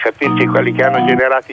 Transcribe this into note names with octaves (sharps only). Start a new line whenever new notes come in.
B2 F#3 A#3 D#4
F5
D#3 F#3 B3 F4 F#5